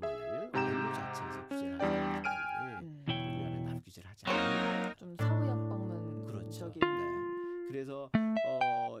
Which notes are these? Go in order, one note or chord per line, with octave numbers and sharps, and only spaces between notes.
G#4 E5
G#2 C3 G4 A#5 G6 E7
C#4
E2 G3 D4 D5 G5
G5 G#5 F6 D7 D#7
E2 B2 E4 C#5 G5
F#3 A#3 C4 C#4 D#4 F4 A#4 C#5
A2 D4
F4
A3
E5
G5